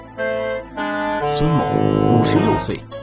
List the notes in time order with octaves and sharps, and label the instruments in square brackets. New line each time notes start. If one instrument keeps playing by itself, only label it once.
[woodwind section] A3 C5
G#3 D4
D3
[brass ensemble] G#1 G#2
[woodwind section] F#2 F3 D#4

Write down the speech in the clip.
孙某，五十六岁，